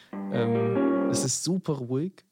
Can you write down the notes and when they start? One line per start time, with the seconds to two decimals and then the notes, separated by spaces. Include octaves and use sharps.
0.13 G2
0.33 A#3
0.55 G3
0.75 A#2 C#4
0.96 C2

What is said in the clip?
Ähm, es ist super ruhig.